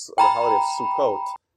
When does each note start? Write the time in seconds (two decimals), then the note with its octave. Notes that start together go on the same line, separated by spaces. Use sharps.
0.18 G5 A#5 B5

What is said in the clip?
on the holiday of Sukkot,